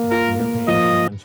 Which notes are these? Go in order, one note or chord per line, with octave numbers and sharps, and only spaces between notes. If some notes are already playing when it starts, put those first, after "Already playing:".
Already playing: A#3
F4 A#4
A#3
F3 D#5